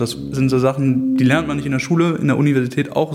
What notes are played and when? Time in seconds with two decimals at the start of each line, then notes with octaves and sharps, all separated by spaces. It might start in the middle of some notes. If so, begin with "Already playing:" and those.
0.11 C#2
0.87 C4
1.33 D2